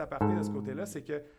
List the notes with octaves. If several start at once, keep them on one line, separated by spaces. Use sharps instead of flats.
G#2 A4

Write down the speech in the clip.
aparté de ce côté-là, c'est que